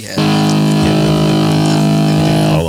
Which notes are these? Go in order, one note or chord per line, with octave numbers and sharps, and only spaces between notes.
D#3 G#3